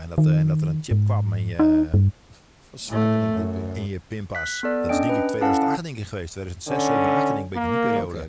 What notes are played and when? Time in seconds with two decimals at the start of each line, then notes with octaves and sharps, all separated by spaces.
0.18 D#3
0.91 G#2
1.59 D#4
1.94 G2
2.88 A2 A3
3.33 F#2
4.35 F#6 B6
4.63 B3 A4 D5
4.89 C#4 D4 D#5 G5 D7
5.09 B4
5.41 C#4 E4 A4 F5 F#5 A5
6.67 D3 C#4
7.55 A#3